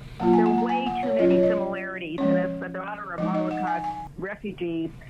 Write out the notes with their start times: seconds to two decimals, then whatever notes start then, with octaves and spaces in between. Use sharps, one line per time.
0.20 F#3 A#3 F4 F#5
0.33 G#5
0.46 F#5
0.58 A#5
0.69 G#5
0.87 F#5
1.03 C#5
1.19 F#3 C#4 F4 D#5
1.31 C#5
1.43 D#5
2.18 F3 G#3 C#4 C#5
3.18 F3 G#3 D#4 D#5
3.35 D#5
3.51 F#5
3.67 G#5
3.84 G#5